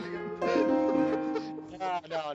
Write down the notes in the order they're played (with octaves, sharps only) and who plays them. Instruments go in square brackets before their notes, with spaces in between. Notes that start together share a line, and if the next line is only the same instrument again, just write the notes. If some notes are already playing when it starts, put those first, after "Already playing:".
Already playing: [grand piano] F3
G#4
[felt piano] F4 [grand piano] C5
[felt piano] D#4
[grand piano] C4 [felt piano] D#4
[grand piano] D#3 [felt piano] D#4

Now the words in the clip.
ligado? Não, não,